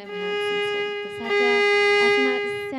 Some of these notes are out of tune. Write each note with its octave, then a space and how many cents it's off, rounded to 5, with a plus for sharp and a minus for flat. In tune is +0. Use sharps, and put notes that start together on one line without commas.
G#4 -15
G#4 -30